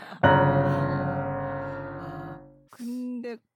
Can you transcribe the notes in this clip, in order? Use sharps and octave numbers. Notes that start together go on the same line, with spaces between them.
G1 C#3 D5 A#5 F#6 F#7